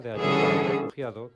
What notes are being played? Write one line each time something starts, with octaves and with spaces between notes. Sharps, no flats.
D3 E3 G3 C#4 G#4 A4